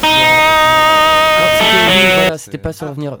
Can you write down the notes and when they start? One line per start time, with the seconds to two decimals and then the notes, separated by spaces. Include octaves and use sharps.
0.03 D#4
1.61 A3
1.87 F#3